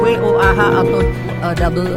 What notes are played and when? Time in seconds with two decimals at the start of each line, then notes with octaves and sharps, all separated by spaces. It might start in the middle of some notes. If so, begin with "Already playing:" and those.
Already playing: A#4
0.55 C#2 C3 F3 A#4